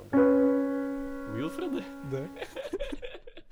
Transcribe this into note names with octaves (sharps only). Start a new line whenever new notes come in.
C#4 B4